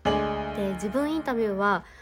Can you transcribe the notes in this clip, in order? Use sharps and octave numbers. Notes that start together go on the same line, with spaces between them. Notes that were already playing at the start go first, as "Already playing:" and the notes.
D2 G#3 G#4 D5 F#7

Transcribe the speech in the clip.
で自分インタビューは